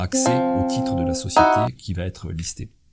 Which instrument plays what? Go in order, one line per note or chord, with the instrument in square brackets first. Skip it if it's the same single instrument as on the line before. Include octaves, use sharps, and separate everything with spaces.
[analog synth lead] C4
[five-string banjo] F3
[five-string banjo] D#4 E4 F#4 [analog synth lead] F#5